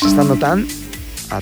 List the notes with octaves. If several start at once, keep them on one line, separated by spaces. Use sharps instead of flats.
G3 D4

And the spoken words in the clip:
s'està notant a